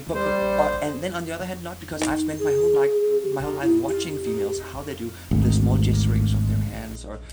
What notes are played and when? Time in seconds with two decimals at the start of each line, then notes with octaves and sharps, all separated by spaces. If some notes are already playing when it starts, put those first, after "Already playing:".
0.14 G3 C5
1.99 D#4
2.39 G#4
3.23 G4
3.62 E4
3.87 G4
5.31 G#1 D2